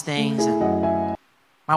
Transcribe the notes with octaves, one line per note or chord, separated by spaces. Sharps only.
A3
E4 G#4
F#2 D#5 F#5
E5 G#5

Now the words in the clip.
things, and my